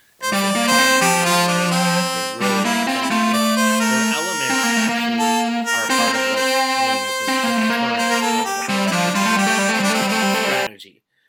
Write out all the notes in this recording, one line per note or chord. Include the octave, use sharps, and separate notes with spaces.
C5
G3 D5
A#3
A#3 C5
C4
F3 G4
F4
D4
C4
G3 D4
A#3 E4
C4 F4
E4
A3 F4
D5
C5
A#4
C4
A#3
A3
A#3
A4
A#4
C4 C5
A#3
C4
A#4
C5
C4
A#3
A3
A#3
C5
A#4
A4
G4
G3 C4
E4
F3 D4
G3 F4
A3
G3 G4
A3
G3
A3 C4
G3 D4
A3 C4
G3
A3 C4
G3
A3
G3